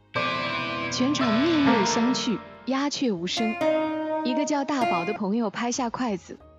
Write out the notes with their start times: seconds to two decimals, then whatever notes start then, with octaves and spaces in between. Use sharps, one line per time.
0.16 F2 B2 E4 B4 C5 D5
1.21 D3 B4 E5
1.66 G3 A3 A#3
3.37 F4
3.61 D#4
4.81 F4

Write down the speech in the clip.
全场面面相觑，鸦雀无声。一个叫大宝的朋友拍下筷子，